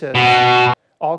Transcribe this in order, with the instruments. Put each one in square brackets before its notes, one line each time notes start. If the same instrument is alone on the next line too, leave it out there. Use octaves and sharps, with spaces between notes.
[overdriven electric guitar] B2